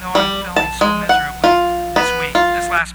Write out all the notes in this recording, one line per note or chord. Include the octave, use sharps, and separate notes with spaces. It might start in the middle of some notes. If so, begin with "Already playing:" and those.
G3
A5
G#3
F#5
F4
B3
F4